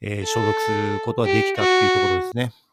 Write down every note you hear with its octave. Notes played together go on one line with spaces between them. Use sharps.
A4
G4
F#4